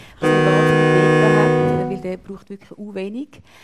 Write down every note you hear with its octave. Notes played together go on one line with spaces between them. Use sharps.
D#3 B3 F#4